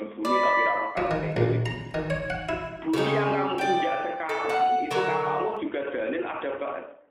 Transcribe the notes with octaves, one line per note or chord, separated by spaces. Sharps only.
D5 B5
F3
D#3
A#1
A#5
D#3
C#5
F#5
E4
C#3 C4 C#4 D#4
D5 G5
A4
F#5
D3 F#3 A#4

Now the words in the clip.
bumi tapi rara karep gawe bumi bumi yang kamu injak sekarang itu kata Allah juga dalil ada